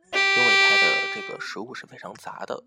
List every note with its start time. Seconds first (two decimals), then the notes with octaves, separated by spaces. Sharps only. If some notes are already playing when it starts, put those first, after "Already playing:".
0.14 G4